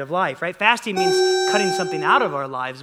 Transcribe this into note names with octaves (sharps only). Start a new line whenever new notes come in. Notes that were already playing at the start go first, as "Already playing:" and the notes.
F#4 G5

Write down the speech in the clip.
of life, right? Fasting means cutting something out of our lives,